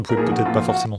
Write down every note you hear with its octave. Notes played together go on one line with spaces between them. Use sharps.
A#4
A#2 F3 G#4
F#4
A#2 F3 F4
F#4